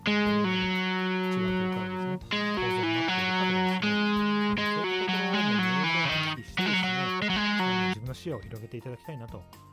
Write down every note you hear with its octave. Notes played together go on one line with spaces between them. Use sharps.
G#3
F#3
G#3
F#3
E3
F#3
G#3
G#3
F#3
F#3
G#3
F#3
E3
C#3
D#3
F#3
G#3
F#3
F#3
G#3
F#3
G#3
F#3